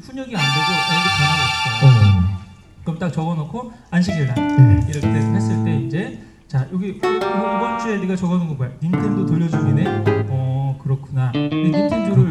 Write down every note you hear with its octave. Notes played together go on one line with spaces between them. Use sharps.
G5 A5 D6 F6
E5
D4
A2
F#4 A4
G3 A#3
A#3
A#2 D3
C#2 A2 D#3
G#2 F4 G4
A2 E3 G#3 C#4 G4 G#4
D3
D#3
D4
E4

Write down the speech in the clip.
훈육이 안 되고 애들 변화가 없어요. 어. 그럼 딱 적어놓고 안식일 날 네. 이럴 때 했을 때 이제 자 여기 오- 이번 주에 네가 적어놓은 거 뭐야? 닌텐도 돌려주기네. 어. 어 그렇구나. 근데 닌텐도를